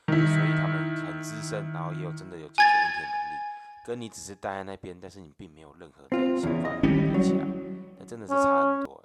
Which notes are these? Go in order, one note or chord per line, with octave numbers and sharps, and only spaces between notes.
D#3 E4
G#5 G#6 A6
C4 F4
E2 C#3 E4
D#5
D#3 G3 A3 C#4 E4 G4
F#3
C#4